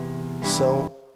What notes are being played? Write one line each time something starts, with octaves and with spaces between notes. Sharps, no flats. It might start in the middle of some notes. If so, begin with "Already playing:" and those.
Already playing: E2 C3 E3
G2 E3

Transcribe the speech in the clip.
são